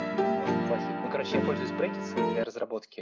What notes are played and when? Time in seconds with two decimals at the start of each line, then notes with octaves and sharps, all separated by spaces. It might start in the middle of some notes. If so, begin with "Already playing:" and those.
Already playing: G2 F3 A#3 E5
0.18 G4
0.45 G2 F3 A#3
1.32 G2 F3 A3
2.16 F3 A3 A#4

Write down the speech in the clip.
может плохить. Ну, короче, я пользуюсь брекетсом для разработки,